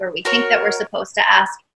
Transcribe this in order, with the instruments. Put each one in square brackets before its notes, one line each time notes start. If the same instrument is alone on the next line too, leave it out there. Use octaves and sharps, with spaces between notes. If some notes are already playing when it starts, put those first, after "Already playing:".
[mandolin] F#4 A#4 C#5